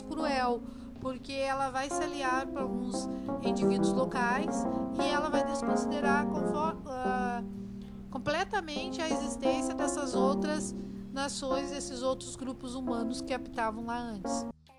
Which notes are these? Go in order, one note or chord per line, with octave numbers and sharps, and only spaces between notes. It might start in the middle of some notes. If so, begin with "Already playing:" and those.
Already playing: G#3 C4
A#3 C#4
C#4 F4
C4 E4
G3 A#3
C4 E4
A#3 C#4
G3 A#3
E3 G3
E3 G3
F3 G#3
G3 A#3
G#3 C4
A#3 C#4
C4 E4
C#4 F4
A#3 C#4
A#3
G#3 C4
G3 A#3
F3 G#3
G3 A#3
G#3 C4
A#3 C#4
C4 E4
C#4 F4
G3 A#3
C#4 F4
C4 E4
A#3 C#4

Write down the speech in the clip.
cruel, porque ela vai se aliar para alguns indivíduos locais e ela vai desconsiderar uh, completamente a existência dessas outras nações, desses outros grupos humanos que habitavam lá antes.